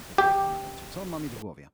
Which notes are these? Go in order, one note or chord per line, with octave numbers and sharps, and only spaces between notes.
G4